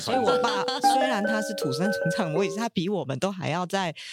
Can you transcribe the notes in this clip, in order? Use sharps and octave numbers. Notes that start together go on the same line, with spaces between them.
C#4
B4
D4
D#5
C#5
A#4
C#5
C#5
G4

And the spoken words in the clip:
所以我爸 虽然他是土生土长，我也是他比我们都还要再